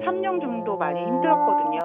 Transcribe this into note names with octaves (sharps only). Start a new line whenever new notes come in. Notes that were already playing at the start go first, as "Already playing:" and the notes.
Already playing: A2
F3
F3
D4
A#3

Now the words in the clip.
3년 정도 많이 힘들었거든요.